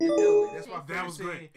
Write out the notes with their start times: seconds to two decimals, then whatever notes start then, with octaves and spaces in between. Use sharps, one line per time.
0.01 E4
0.09 D5
0.18 G#4